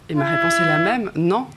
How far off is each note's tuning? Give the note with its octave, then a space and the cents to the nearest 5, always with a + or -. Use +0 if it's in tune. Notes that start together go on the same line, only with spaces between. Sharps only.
E4 +30